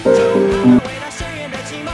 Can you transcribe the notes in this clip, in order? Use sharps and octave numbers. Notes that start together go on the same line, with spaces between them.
G3 A#4 C5
G3
B2